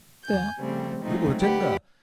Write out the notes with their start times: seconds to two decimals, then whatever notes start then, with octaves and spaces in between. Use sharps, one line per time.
0.24 G#5 G6
0.58 C#3 F3 G3 A3 C4
1.03 F#3 G#3 A3 C4 D#4 F4
1.41 D2 G4 B4 D5 F#5